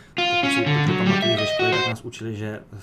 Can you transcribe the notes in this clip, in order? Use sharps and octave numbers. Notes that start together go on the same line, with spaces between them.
F4
C#4
D3
F#3
G3
E5
D#5
F#4
C5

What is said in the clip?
pokud si dobře pamatuju ze školy, tak nás učili, že